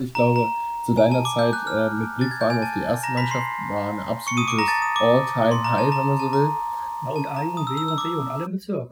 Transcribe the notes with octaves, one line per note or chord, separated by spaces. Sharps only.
A#5
A#5
G#5
A5
D6
G6
F#6
F6
A6
G#6
G6
G#5 G#6
A5 A6
A#5 A#6
B5 B6
C6 C7
C#6 C#7
D#6 D#7
D6 D7
A#5 A#6
A5 A6
D#6
D6
C6
A#5
A5
A#5
A5
A#5
A5
A#5
D#6
E6
E6
E6
D6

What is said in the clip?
Ich glaube, zu deiner Zeit äh, mit Blick vor allem auf die erste Mannschaft war ein absolutes All-Time-High, wenn man so will. Ja, und A-Jugend, B-Jugend, C-Jugend, alle im Bezirk.